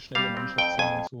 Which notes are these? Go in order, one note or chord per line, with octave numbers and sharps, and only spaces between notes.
G3 F5
C4
F2 G5
F2 G#5